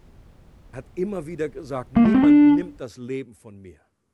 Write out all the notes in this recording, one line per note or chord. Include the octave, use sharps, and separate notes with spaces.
A#3
A3
C4
D4